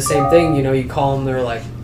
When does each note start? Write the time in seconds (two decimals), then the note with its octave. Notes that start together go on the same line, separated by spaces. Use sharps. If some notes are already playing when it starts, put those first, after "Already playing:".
0.06 D6
0.11 C#5
0.15 G5
0.20 D#6
0.24 F5